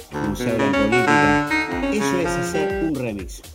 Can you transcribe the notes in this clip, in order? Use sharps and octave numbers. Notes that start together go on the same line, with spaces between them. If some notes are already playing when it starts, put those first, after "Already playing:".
D2
B2
C#3
C#4
F#4
D3
D#4
F2
C#4
C#3
F3
G3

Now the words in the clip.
como se habla en política, Eso es hacer un remix.